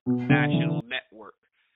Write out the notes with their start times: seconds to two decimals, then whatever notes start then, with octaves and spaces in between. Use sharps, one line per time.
0.06 B2
0.29 D3
0.53 E3